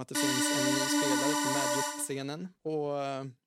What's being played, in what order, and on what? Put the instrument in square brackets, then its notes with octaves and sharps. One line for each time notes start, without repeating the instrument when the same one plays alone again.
[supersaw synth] D4 B5 F#6 A#6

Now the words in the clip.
att det finns en ny spelare på Magic-scenen. Och eh,